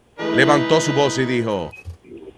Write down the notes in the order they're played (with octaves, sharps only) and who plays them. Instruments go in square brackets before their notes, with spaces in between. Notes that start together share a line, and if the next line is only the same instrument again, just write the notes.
[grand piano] E3 G#3 A3 [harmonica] D#4 B4 [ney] E4